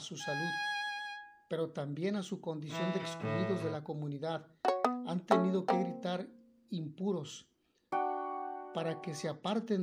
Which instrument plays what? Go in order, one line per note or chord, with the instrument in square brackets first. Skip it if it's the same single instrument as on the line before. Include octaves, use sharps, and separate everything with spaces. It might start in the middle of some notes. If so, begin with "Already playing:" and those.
[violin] G#5
[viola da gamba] E3
A2
[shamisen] F#4 C#5
B3
A3 C#4
A#3 C4
[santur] D4 F#4 F#5 G5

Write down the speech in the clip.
su salud, pero también a su condición de excluidos de la comunidad. Han tenido que gritar impuros, para que se aparten